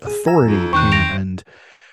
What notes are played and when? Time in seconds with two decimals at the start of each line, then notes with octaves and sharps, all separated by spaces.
0.07 G#4
0.26 G#5 A#5 E6
0.40 F2
0.73 E2 D#3 C4 C#6 F#6
0.92 A#6 D7 F7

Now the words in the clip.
authority and